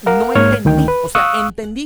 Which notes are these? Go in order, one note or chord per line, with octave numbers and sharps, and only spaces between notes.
A#4 F5 F#5
G#2 A#3 C#5 F6 G#6
D2 D#3 G5
B4
F5 C#6 D#6 E6 F#6